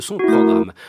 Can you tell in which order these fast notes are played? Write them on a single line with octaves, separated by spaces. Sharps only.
F#4 E4 A3 A#4